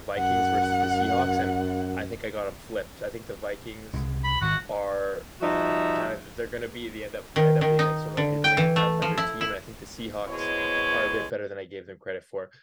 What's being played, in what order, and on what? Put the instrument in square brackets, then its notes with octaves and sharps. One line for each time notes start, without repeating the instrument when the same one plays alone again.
[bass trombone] F#2 [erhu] F#5
[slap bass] C2 G#3
[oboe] B5
[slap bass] G#1 [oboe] F#4
[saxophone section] F3 G3 D#4 F#4 E5
[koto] D#3
D#3
D#4
D3
G5
E3
A3
F3
E4
E4
[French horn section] B2 G#3 E4 C5 C#5